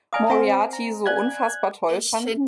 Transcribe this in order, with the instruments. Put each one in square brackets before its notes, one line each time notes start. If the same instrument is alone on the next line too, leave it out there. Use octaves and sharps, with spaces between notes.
[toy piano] D5 G#5 D#6 [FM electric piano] F5 A#5 F6
[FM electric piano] C4 C5 [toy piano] E5 F#5 G#5
[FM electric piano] A#5
[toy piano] D5 F5 [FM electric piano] G#5 F#6 G#6